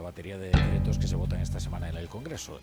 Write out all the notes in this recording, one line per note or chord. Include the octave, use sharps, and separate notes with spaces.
F#1 E2 G2 D3